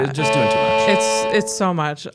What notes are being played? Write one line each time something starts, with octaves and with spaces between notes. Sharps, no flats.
A3 C#5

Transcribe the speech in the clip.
It was just doing too much. It's it's so much.